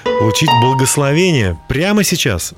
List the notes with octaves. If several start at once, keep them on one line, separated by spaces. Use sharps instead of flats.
B4
A#5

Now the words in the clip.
получить благословение прямо сейчас.